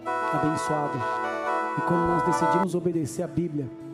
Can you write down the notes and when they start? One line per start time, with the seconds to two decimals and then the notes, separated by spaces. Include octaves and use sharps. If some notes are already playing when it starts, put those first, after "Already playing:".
0.05 F#4 B4 E5
0.21 A3
0.37 F#4
0.53 A3
0.69 F#4
0.84 F#4
0.99 A3 B4 E5
1.15 F#4
1.23 D5 F#5
1.32 A3
1.46 F#4 B4 E5
1.62 A3
1.78 A3
1.93 B3
2.09 B3
2.24 D4
2.32 D5
2.40 D4 B4 E5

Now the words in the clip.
abençoada. E quando nós decidimos obedecer a Bíblia,